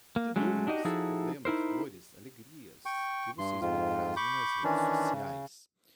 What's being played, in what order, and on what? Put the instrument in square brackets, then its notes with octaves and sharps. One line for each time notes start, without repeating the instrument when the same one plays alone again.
[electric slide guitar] A#3
F#3 G#3 A3 C#4
D4 D#4 F#4 G4 D#5
F3 D#4 E4 F#4 G#4 A4
D#4 E4 A#4 C5
[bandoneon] G5 C#6
G2 C6
F2 G#2 F4
B5 C#6 D6 G6
D#3 E3 C#4 D4
C#3